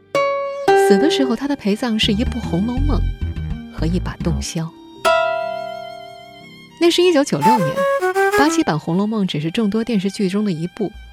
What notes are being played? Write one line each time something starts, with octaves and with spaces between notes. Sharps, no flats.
C#5
G4
D2
A3
E2
F1
E2
D#2
A#3
A1
C#2
E5 F5 B5
A5
C5
C#5
F#4
G4
G#4
E4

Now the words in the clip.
死的时候，他的陪葬是一部《红楼梦》和一把洞箫。那是一九九六年，八七版《红楼梦》只是众多电视剧中的一部，